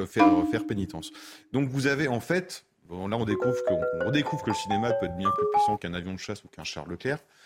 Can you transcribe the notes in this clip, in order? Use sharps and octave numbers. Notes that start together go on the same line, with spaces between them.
D4 D#4 F5 B5
F#4
B4
D#5
B4
C5
A5
A5
G5
C#5
D6
G#4
G#5